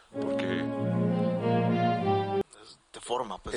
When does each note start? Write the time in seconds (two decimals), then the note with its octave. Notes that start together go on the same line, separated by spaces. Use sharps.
0.13 A#2 G#3 C#4
0.76 A#2 F3 G#3
1.09 C4
1.40 A#2 F3 G#3 A#3
1.71 F4
2.03 G#2 G3 G4